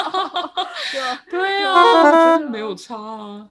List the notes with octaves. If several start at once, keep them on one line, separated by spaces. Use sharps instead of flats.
F4
A#4
E4
D4
E4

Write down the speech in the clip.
对啊，对啊， 我觉得没有差啊。